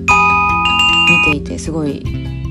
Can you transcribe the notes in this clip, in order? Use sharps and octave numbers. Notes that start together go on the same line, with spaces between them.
G#5 B5 D#6 D#7
F7
F7
F7
D#7